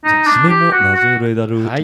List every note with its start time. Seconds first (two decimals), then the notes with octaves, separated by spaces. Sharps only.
0.04 D#4
0.27 D4
0.49 G4
0.71 F#4
0.95 F#4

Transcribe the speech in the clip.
じゃあ締めもラジオレーダルはい。